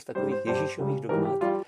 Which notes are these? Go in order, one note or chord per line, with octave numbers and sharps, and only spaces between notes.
G#2 G3 C5
C5
G2 G3 C5
C#2 C#3 G3
G#2 E3 G3 A#4
G4
G3 F4